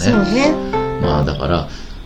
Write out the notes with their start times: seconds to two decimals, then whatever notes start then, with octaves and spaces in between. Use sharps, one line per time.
0.13 D#3 F4
0.42 G3 C4
0.73 C3 A4
1.03 F3 A3 C4